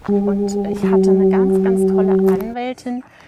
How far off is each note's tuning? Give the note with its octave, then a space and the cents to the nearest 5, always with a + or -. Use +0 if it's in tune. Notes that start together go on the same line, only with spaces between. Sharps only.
G3 +45
G3 -45